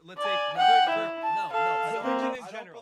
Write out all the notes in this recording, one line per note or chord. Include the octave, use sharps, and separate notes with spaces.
D5 G#5
F#5 G5
E4
A5
A4 F5
A#3 C4